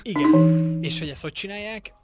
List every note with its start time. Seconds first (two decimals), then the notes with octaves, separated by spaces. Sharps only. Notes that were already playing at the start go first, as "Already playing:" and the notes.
0.16 D4
0.25 D#4
0.33 E3